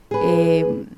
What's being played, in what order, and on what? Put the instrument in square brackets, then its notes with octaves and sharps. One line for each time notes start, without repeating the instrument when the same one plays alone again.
[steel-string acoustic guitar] G#4 B4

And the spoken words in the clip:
eh,